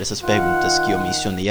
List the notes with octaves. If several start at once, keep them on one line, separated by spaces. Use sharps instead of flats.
D#3 F4 F#5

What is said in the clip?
essas perguntas que eu mencionei